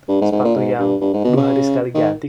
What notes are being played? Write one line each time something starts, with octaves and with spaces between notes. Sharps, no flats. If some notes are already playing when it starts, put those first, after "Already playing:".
G2
G#2
G#2
A#2
G#2
G2
G2
G#2
B2
C#3
D#3